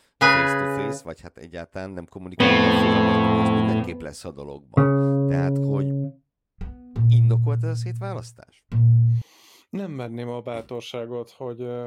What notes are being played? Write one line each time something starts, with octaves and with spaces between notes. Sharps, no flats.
C#3 G#4 B4 G#5
F2 A2 B3
C#3
B3
A#2
A#2